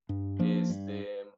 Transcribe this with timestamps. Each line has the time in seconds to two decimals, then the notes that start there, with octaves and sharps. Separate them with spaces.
0.09 G2
0.39 F3 A#3 D4
0.70 G2